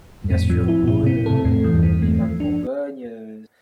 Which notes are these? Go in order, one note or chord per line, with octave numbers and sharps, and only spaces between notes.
G2
F2 A2 C4
F3
E4
A2
G2 A#2 E4
A2 C3
C4
A2 C3 A4
F2 A2 A3
E3
E2 G2
C4
A3
F3
D4